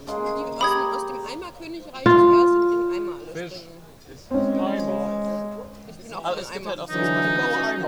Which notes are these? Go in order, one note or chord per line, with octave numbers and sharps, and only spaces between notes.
C#3 G#3 A#3
G4 A#5 B5 D#6 G#6
F4
G#3 C4 C#4
D3 E3 F#3 D#4
C#4 F#4